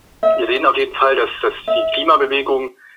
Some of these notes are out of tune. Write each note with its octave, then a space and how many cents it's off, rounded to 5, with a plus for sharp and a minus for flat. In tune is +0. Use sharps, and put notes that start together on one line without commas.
E5 -40
E5 -30